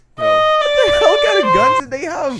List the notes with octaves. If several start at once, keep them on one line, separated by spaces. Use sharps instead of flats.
D#5
D5
C5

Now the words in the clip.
Yo, what the hell kind of guns did they have?